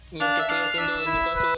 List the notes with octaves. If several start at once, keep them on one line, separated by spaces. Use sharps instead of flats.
D4 F5
E5
D4 F5
D4 E5
E4
B4